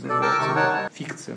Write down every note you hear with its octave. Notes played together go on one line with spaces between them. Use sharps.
A4 D5
A#4 G5 A5 D6 E6
C3 D#3 C#6
D#4 C#5 F#5 A5
G3